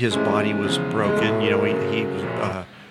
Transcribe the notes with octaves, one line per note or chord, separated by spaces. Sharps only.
C3 E3 G#3 A3 C#4
E2 C#3 F3
G#3
B1 A2 F#3 A3
A#3
F#2 C#3 F#3
A#1 A#2 F#3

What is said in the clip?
His body was broken. You know, he, he was uh,